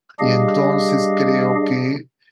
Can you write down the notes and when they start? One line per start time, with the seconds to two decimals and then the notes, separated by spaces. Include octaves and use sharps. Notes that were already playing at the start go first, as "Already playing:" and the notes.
0.20 G3 D4 G4 G#4 D#5 F5